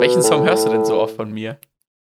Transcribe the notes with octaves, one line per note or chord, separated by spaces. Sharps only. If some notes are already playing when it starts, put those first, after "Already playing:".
Already playing: B2
A2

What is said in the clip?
Welchen Song hörst du denn so oft von mir?